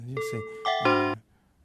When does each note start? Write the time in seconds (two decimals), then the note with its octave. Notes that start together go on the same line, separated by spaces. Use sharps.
0.17 A4
0.65 E5 F#5 G5 D6
0.85 D4 F#4 C5 C6